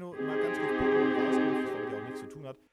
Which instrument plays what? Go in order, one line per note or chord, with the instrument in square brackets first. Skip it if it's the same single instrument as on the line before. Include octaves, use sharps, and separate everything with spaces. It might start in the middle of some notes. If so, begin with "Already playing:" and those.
[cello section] C4 D#4 G4 G#4